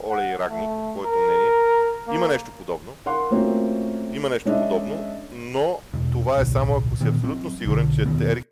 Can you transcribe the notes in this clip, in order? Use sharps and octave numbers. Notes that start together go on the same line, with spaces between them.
F#5
A3
A#4
A#3
A#4 F5 F#5 C6
A3 A#3 C4 C#4 F4 F#4
G#3 C#4 D4 D#5 E5
E1
D1 B1
A#2 D#3 B3
F#3 C4
B1 D3
E1 D#3 B3